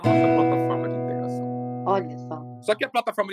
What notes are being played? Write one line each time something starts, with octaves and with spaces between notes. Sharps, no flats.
B2 B3 E4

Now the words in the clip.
nossa plataforma de integração. Olha só. Só que a plataforma